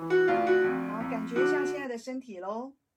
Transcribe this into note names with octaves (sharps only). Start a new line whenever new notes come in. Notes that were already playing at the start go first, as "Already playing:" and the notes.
Already playing: E3
F#4
D2 F4
F#4
F2
F2
D3 F#4